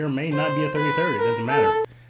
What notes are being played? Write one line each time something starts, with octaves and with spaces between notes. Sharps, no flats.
C5
B4
A#4
A4